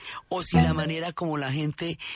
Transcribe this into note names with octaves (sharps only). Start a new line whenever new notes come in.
E2 D#3 E3 B3 B6
D5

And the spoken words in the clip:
o si la manera como la gente